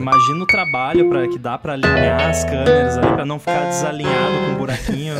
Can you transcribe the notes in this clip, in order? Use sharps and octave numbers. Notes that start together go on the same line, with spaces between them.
D6
C#7
F4
E2 G#3 E5 A5
C#2 B4
A4 C#5 D#5
B3
A1 D2 A#2 E4
F3 F5
E2 D#3 F#3 G3 G#4 C5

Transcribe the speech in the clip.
Imagina o trabalho para que dá pra alinhar as câmeras ali, pra não ficar desalinhado com um buraquinho.